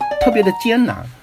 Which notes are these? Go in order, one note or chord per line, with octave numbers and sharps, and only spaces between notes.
G#5
D5
F#5
F5
A#5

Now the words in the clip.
特别的艰难，